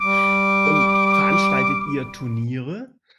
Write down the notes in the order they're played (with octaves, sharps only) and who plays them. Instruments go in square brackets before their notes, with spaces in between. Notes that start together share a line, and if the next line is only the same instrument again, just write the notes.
[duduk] G3 [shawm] D6